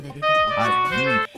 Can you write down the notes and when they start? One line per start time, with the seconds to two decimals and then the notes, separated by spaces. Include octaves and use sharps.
0.23 D#5
0.50 D5
0.64 F#4
0.91 C5
1.07 A4